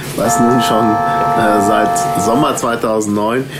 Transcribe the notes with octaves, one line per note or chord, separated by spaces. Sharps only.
A#3 C4 A4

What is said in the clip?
was nun schon äh, seit Sommer 2009